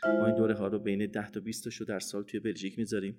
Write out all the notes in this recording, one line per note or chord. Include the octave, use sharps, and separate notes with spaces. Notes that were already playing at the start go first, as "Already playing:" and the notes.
G#3 E4 F4 C5 E5 F6